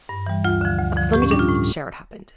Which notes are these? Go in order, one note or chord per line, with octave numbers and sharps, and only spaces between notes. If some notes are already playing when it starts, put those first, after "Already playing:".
G2
E3 G3
D2 F4
D3 F3
D2
D3 F3
A2 G4
C#4
G3 D4
F4
A2